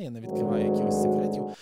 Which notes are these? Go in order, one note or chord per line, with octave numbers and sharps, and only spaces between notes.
G#1 D2 F#3 G#3